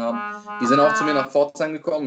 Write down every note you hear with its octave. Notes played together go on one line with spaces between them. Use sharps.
G#3
G#3
B3
A3
G#3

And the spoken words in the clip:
haben, die sind auch zu mir nach Pforzheim gekommen.